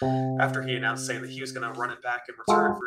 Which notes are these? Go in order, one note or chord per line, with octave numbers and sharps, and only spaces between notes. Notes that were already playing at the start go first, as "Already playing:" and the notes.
C3
G#3 F4 F#4 G#4 A4